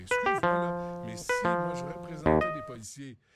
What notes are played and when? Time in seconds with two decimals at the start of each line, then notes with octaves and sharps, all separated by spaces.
0.11 B4
0.26 G4
0.43 F3
1.29 B4
1.45 F3
2.26 D#2
2.41 D#5